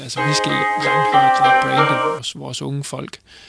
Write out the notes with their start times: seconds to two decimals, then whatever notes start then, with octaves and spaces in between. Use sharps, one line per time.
0.16 D#4 G#4 C5 D#5
0.49 D#4 G#4 C5
0.80 D#4 G#4 C5
1.12 C4 G4 D5 G5
1.44 C4 G4 D5 G5
1.76 C4 D#4 A#4 D5